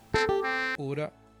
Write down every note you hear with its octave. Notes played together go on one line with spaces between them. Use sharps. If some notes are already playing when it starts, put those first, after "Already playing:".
C4 A4
G4
C4